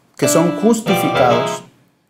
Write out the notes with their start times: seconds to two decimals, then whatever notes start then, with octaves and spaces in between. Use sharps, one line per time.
0.23 D4 E4
0.86 B2 F3 G3 D5 G5 D6
1.14 E2 A3 B3 E4 G4 F5
1.29 F3 G#3 D#4 E4